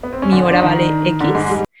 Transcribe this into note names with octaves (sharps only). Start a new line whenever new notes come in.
B3
C4
C#4
D3 D4
D4
D#3 D#4
D3 D4
G3
G#2 G#3
G3